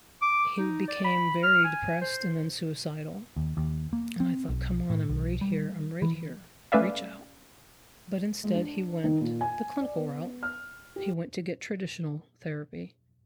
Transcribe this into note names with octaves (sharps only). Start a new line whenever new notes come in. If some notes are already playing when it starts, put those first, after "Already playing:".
D6
D#4
D5
B5
F6
G#5
C5
D#2
D#2
A#3
C4
B1
A2
B1
G3
E3
A3 C#4 B4 D5 E5 F5
G#3
D4
D#3
A#2
G#5
D5
B3
F6
G4